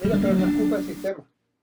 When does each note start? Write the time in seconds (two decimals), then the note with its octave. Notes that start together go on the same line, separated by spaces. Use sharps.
0.04 G3
0.13 D4
0.22 A#3
0.30 F#3
0.39 D4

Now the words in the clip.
Mira, pero no es culpa del sistema.